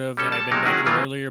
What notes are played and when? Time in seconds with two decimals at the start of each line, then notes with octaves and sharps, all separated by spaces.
0.17 G3 C#4 A4
0.32 A5
0.51 C3 F#3 G#3 A#3 D#4 A#4
0.65 D#3 C#4 E4 F#4 G#4
0.86 D#3 E3 A#3 C4 F4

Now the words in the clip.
have had I been back a little earlier.